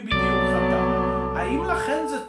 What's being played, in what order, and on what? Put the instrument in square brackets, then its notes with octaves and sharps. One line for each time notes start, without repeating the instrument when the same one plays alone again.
[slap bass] C2 [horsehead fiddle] F#3 B3 [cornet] A4 [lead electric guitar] D5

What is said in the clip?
בדיוק חטא האם לכן זה